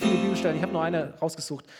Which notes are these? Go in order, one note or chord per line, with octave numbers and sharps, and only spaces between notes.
F2 G3 A3 D#6